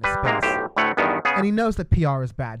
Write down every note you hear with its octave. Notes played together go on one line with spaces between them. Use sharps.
G3 B4
G#2 C3 G#3 A#3 A#5
B1 A2 G4 C5
D2 A2 A3 C#5 F#5
E2 G2 D#3 B3
C#3 B3 G#4